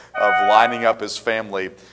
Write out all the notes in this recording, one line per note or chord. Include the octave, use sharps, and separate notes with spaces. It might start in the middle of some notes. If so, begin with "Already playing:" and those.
D#5 F#5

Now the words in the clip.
of lining up his family